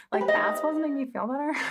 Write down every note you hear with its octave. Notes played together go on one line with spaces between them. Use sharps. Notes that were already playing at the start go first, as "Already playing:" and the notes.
G4
B4
D#5
D#4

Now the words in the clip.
Like, that's supposed to make me feel better.